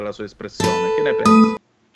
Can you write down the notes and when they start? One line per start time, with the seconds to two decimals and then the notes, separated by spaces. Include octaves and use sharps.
0.60 A4 B4
1.25 A3 B4 D#6